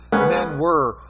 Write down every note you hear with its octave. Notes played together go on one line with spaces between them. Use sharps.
B3 C#4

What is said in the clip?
men were.